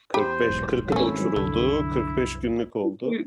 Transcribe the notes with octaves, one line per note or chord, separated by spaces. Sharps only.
E2 G4 C5 B5
D#1 B1 G#2
G#1 A3 C#4 E4
C2 F#2 D3 A3